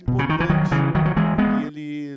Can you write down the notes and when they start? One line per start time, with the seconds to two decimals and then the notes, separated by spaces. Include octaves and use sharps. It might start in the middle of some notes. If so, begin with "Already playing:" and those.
0.08 B2
0.19 C#3
0.29 D#3
0.40 E3
0.50 D#3 F#3
0.71 C#3 E3
0.95 D#3 F#3
1.05 F#3
1.16 E3 G#3
1.38 G#3 B3